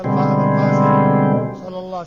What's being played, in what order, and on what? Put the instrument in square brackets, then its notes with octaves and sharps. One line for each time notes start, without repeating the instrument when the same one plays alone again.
[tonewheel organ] B2 D3 G3 G#3 C4